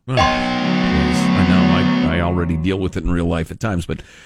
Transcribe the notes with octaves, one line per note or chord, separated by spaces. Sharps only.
B3 C#5 D#5 G5 C6
D2 F#3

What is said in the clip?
Ugh, please. I know. I I already deal with it in real life at times, but